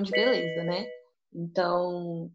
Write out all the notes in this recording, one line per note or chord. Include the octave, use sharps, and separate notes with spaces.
B4 D#5 B6 C#7 F#7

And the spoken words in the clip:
de beleza, né? Então,